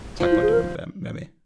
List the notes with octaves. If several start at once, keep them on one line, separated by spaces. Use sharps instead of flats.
F3
E4
G#4
A4
A#4